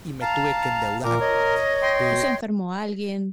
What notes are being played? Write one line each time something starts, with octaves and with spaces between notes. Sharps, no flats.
F5 A5 A#5
A#2 A#4 D6
C#5 D#5
G5 C6